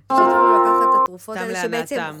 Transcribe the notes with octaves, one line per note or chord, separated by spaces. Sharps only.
C4
F4
A#4